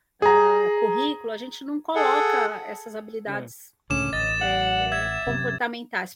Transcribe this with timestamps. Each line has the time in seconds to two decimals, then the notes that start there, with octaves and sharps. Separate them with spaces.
0.22 G#4 A#5
1.95 G#4 A4 F#5
3.90 C#2 A2 D3 C#4 D6 E7
4.13 A1 D#5 A6
4.41 F#5
4.92 E5 G#6
5.27 F#2 C3